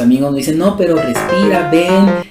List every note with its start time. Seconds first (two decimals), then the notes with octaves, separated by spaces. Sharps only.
0.97 E5
1.15 G#1
1.29 C5
1.42 D#3
1.54 F4
1.88 F#3
2.07 F3